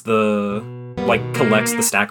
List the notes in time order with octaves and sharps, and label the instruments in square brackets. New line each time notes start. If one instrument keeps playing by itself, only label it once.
[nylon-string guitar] B2
G3 A#3 B3
B2 D#3
[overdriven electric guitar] A#3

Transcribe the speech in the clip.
the like collects the stack